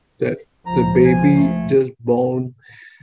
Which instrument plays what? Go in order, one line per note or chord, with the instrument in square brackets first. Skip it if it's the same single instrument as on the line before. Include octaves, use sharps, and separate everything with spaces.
[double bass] C#2 F3 [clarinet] A#5
[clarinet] G#5
A3